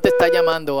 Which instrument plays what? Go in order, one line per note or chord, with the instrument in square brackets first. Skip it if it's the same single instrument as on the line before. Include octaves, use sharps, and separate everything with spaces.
[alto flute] B4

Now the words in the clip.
te está llamando